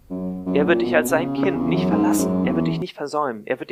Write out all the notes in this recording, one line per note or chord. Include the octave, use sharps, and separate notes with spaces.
F#2
F#2
A#2
B2
C#3
C#3
E2
F#2
G#2
F#2
E2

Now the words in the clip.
Er wird dich als sein Kind nicht verlassen, er wird dich nicht versäumen, er wird